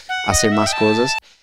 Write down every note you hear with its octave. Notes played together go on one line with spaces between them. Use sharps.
F#5
D#5
E5
G5
A5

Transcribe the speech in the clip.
hacer más cosas?